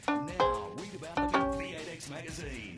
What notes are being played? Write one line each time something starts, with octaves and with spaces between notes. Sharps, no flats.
D4
G#4 C5
D4
C#4 G4 C#5